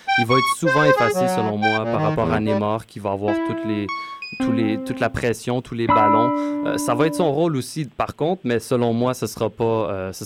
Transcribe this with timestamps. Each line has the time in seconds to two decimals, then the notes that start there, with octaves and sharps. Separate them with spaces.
0.08 G5
0.30 C#6
0.66 C5
0.96 G#4
1.14 F#3
1.62 G5
1.82 A#2
1.96 D#3
2.19 E2
2.47 G3
3.28 E4
3.89 C#6
4.22 D#7
4.40 C4
5.89 D4 B5 E6